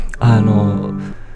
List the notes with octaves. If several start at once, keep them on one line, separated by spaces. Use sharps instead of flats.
D3 G3